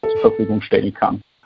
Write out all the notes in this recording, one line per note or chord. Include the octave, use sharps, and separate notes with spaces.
A4